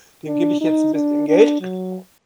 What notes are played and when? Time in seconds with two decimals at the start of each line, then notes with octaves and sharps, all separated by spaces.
0.27 D4
0.61 D#4
0.95 D4
1.28 D4
1.61 F#3